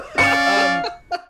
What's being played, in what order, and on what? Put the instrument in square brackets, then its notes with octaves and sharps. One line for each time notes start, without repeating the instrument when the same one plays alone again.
[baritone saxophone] C#4 [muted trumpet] D5 [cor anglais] F5 [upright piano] C#7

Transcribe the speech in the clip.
Um,